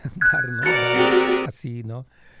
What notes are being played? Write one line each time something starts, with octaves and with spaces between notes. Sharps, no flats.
F#6 G#6
F#4 A#4 D5 A6 C#7
C4 G4 G#4